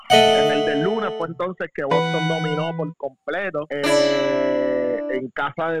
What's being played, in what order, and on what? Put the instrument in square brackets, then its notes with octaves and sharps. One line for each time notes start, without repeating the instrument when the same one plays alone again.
[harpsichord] A3 D#5 F#5
[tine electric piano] E3 [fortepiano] B4 [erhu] F#5
[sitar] D4 E4